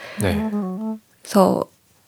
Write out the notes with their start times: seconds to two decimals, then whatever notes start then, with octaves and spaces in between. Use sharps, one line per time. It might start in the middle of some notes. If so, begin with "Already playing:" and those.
0.17 G#3
0.28 G#3
0.40 A3
0.51 G#3
0.62 F#3
0.77 A3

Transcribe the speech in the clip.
네. 그래서